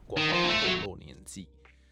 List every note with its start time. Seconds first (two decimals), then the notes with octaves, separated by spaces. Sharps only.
0.17 D#3
0.32 F3
0.44 A#3
0.48 A3
0.64 F#3